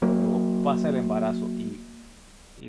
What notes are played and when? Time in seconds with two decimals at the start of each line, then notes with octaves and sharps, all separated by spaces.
0.02 F#3 A#3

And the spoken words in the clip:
luego pasa el embarazo y, y